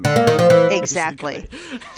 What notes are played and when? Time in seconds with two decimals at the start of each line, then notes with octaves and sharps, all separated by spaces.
0.05 D3
0.16 A#3
0.27 D#3
0.39 F3
0.50 E3